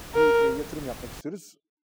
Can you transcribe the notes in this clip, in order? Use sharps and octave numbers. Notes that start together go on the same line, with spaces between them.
A#4